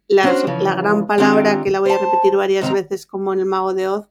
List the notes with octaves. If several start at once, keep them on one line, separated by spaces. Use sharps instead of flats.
B3 C#4 D4 E4 F#4 C5
C#3 E3 F3
D#3 C4 D4 D#4 F4 G4
C5 A5
G#2 D#3 C4 A#5